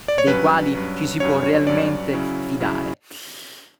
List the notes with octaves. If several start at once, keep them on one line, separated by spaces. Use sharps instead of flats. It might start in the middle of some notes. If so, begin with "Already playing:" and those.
D5
C#5
G2 F#3 C#4 B4
G2 F#3 C#4
G2 F#3 C#4 C#5
C#5
G2 F#3 C#4 D5
C#3 F#3 C#4 E4
C#3 F#3 C#4 E4